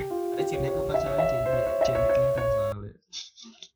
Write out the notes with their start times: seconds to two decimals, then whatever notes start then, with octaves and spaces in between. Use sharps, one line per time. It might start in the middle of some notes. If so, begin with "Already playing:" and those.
Already playing: G4
0.10 F4
0.39 G4
0.54 C#5
0.68 C#5
0.94 E5
1.06 C#5
1.18 E5
1.46 C5
1.53 C#5
1.67 C#5
1.81 E5
1.95 C#5
2.09 C#5
2.38 C#5